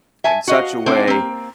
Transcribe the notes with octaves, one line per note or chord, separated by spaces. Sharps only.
E5 G#5 A5
F#4 D#5 F5
C4 D4 E4 F#4 C5 D5
A#3 C4